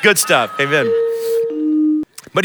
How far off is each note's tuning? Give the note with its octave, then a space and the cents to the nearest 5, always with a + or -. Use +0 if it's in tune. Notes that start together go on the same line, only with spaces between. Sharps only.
D#6 +35
A#4 -25
D#4 -25